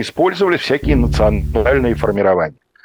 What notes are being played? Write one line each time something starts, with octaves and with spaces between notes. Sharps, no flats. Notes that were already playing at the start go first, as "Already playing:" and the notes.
A1 D2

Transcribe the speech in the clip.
использовали всякие национальные формирования.